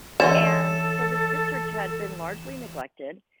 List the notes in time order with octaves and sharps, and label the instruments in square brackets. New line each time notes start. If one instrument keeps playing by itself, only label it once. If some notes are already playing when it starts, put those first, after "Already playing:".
[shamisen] D3 C#4 D#5 [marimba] E3 C#5 A6 [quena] A4 [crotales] E7